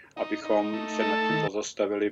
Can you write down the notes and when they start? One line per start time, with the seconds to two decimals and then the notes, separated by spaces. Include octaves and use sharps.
0.17 D#4
0.44 D#4
0.73 A3
1.01 A4
1.29 D#3